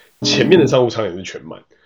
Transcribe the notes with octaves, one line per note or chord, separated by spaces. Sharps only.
B2 G#3 D4
B2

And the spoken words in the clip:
前面的商务舱也是全满，